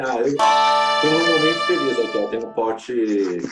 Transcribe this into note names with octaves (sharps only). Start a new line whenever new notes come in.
D3 A3 D5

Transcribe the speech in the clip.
Ah, eu tô num momento feliz aqui, ó. Tem um pote